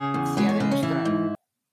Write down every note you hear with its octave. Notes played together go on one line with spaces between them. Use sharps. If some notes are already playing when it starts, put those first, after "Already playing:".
Already playing: C#3 G#4
E2
G#3 B4
C#5
C#3 B4
C#4
E3 E4
G#2